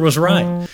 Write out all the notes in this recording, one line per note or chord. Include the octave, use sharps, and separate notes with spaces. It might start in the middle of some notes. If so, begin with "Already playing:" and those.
F3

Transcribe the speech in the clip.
was right.